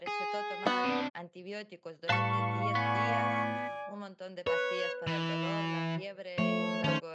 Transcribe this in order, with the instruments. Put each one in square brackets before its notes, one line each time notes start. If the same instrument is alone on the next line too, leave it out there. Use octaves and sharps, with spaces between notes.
[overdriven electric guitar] G#4
[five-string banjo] B3 [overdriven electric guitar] F#4
[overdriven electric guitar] C3 D4
[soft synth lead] A2 [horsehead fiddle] G3 [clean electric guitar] B4 A5 [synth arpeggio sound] F5 C#6
[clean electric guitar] B3 [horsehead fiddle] D5 G#5
[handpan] B4 [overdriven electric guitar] C#5
[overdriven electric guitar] E3
[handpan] F3 A3 [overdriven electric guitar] C#5
[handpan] D#3 C5 [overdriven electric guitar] C#4